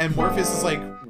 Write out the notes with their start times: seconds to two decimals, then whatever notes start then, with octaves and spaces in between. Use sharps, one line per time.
0.19 G2 F3 A3 B3 F#5 D#6 B6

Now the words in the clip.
And Morpheus is like